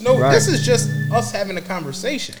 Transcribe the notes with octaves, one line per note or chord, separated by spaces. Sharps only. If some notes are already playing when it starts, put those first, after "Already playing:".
A#2 D3 G#3 A6
F#3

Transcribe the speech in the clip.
No, Mm-hmm. Right. this is just us having a conversation.